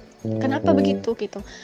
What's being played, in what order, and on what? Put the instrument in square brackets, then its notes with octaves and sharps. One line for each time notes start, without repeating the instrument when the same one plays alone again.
[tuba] A2
G2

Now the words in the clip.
Kenapa begitu gitu?